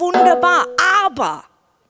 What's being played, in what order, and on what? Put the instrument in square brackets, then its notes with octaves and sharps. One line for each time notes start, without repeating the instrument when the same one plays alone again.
[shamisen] B3